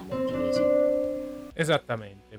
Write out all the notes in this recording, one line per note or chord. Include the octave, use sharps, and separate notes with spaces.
C4
C4
D4
D4